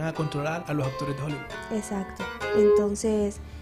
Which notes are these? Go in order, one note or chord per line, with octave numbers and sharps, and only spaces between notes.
A2 G4
A3 C5
A#3 F5
F#3 G3 A3
A#3 B4 E5 F#5
G#3 D#4 G#4 C5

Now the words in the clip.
van a controlar a los actores de Hollywood. Exacto. Entonces,